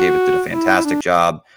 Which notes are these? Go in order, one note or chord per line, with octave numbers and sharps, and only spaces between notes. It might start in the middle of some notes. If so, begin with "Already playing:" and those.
Already playing: F#4
E4
E4
D4